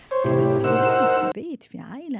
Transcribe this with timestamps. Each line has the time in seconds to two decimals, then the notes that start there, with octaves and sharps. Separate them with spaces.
0.11 C5 C#5
0.24 A2 C3 E4 G4
0.64 D#4 A#4 C5 F#5 E6